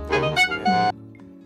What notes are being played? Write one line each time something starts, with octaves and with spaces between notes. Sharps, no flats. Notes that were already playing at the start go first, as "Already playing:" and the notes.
Already playing: G#3
D#2 G#4
D#5
D#2
F#5
D#2
F5
G#2 F#5